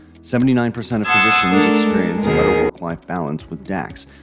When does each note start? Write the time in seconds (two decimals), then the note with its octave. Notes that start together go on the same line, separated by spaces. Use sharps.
1.04 F#5 A5 C6 D#6 E6 G#6
1.48 A3 D4 A4 A#4
1.84 G#3
2.21 D#2 B2 D#3 G#4 A#4